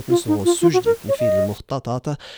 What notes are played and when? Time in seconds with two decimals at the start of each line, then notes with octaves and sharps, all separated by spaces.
0.09 F4
0.27 D#4
0.45 F4
0.62 F4
0.73 F#4
0.85 A#4
1.08 C#5
1.19 D#5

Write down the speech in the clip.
تنصنغو السجد تنفيذ المخططات